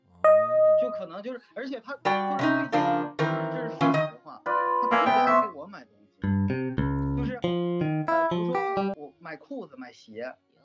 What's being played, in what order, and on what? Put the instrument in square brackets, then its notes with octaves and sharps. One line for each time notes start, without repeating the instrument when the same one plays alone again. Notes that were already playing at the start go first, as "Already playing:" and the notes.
[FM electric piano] D#5
[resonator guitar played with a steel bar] G3 F#4 D5 G5
C3 C#4 D#4
C#3 F3 A#3 D4
D#3 E3 C4 A#4
E3 C#4 F4
D#3 D#5
[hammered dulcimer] F4 B4 D5
[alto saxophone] A#3 [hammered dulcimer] A4 E5 G#5
[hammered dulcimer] C3 B3 [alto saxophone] G5
[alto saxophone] E5 [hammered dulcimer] C6 C#6
[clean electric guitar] G2
C3
C#2
F3
D#3
E4
F3
G4
G3